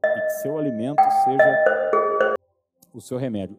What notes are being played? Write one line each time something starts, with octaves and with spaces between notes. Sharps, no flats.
D#5
G5
D#5
C5
G#4
C5